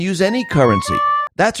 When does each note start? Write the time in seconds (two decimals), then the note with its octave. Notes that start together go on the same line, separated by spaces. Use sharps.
0.25 A#5
0.51 C6
0.63 C#6
0.86 D5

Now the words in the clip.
use any currency. That's